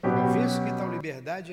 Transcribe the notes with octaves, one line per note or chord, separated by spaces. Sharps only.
B2 F#3 C#4 G4 B4